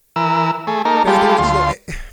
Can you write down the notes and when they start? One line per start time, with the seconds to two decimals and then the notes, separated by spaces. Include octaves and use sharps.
0.16 E3 A#4 E6
0.67 A3 G#4
0.85 A#3 D#4 A4 A#4
1.07 G3 G#3 F4 G4 A4
1.38 D2 F4 C6